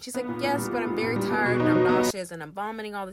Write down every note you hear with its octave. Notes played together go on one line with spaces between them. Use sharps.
B3
A#2
A#2
G3
B3
A#2
A#2
G3
B3
B2
D#4
F#3
B3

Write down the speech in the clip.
She's like, yes, but I'm very tired and I'm nauseous and I'm vomiting all the